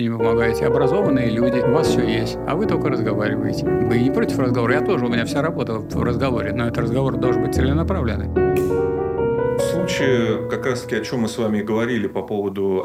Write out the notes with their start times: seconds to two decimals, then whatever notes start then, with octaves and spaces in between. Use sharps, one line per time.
0.20 D2 D3 A#4
0.41 G4
0.61 A#4
0.71 B4
0.81 G4
0.91 B4
1.01 C#2 B2 D5
1.22 D5
1.42 C#5
1.53 B4
1.63 A#4
1.73 G4
1.83 A#1 A#2 F#4
2.64 B1 B2 F#4
2.85 E4
3.05 D4
3.26 C#4
3.46 D2 C#3 E3 D4
3.66 F#4
3.87 G4
4.08 D4
4.28 A#1 A#2 C#4
4.48 B3
4.69 F#4
5.09 G1 F#2 E3 E4
5.30 D4
5.91 F#1 E2 D3
6.32 D4
6.73 C#2 C#3 E3
7.14 E4
7.24 F#4
7.34 E4
7.55 E1 E2 B2
8.36 G1 F#2 D3 F#4
8.57 F#4
8.70 A#4
8.77 G4
8.97 G4
9.18 C#2 B2 A#4
9.38 B4
9.59 C#5
9.79 C#5
9.99 A#2 B4